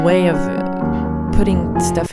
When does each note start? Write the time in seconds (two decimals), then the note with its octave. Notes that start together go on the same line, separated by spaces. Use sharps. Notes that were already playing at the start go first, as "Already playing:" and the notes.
Already playing: C#4 F#5
0.10 F#3
0.33 C#4
0.57 F#3
0.81 D#2
1.04 D#2
1.28 D#2
1.52 F1
1.75 F3 G#5